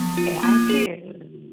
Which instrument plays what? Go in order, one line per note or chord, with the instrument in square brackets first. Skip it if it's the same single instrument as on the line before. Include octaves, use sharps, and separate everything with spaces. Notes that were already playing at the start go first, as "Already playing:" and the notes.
Already playing: [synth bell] F3 B3
F4
A#3
G#4